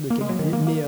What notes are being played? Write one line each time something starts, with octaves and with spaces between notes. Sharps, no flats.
A#3
G#3
F#3
D#3
A#3
A#3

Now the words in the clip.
de qualité. Mais